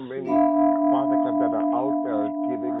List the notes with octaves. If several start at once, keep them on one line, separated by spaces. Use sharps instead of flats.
B3 D4 E5 F5 B5